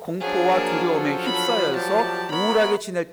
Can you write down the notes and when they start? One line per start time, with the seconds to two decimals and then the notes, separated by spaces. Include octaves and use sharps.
0.21 F3 F#3 D4 G#4
0.53 A#3 A#4 A5
0.94 A4
1.25 B5
1.76 G4 D5 A5
2.31 B3 A#4 C#5 B5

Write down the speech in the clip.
공포와 두려움에 휩싸여서 우울하게 지낼